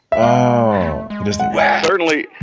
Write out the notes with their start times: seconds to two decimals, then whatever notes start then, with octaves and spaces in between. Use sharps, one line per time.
0.12 E5
0.22 G#3 F5
0.81 A3
1.10 G#3
1.40 F#5
1.59 G#5